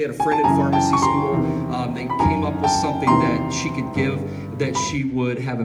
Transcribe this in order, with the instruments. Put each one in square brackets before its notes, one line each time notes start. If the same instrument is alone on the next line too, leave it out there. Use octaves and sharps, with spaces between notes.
[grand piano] G#5
A5
F#2 C#3 E3 G#5 A#5
G5 A5
C#6
A#5 C6
E2 C3 D#3
B5
F#2 D#3 G#5 A#5
G5 A5
E2 C3 D#3 A#5 C6
G2 D3
B5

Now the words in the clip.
Had a friend in pharmacy school. Um, they came up with something that she could give that she would have a